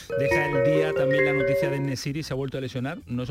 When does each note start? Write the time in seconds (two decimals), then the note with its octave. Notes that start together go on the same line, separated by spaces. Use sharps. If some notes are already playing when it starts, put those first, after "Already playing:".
0.10 A#4 C#5
0.27 D#7
0.31 F4 A#6 C#7
0.53 A#4 C#5
0.75 G4
0.96 C5
1.11 A#6
1.18 G4 G#6 C7
1.40 C#5
1.62 F4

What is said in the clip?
deja el día también la noticia de Nesiri, se ha vuelto a lesionar, no es